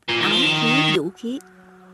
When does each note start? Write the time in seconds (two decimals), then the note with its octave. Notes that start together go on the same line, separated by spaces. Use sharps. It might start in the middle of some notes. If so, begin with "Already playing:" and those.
0.09 A#2
0.21 D#3
0.31 F3
0.42 D#3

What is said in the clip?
ám khí, vũ khí.